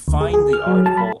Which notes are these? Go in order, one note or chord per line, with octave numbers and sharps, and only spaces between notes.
D2
G#4
G#4
F6
F#3
A5
B5